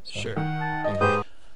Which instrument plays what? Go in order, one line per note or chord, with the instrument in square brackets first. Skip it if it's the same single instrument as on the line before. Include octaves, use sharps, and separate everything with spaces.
[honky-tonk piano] D#3 [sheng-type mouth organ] F#5
[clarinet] A5
[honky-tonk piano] D#5
[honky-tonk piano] G#2 [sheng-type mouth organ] G4 C5 G6 [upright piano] G#4 B4 [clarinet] D#6